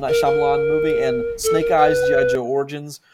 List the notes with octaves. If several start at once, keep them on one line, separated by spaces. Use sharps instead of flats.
A#4
A#4
A4
A#4
B4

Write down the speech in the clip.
Night Shyamalan movie, and Snake Eyes, G.I. Joe Origins,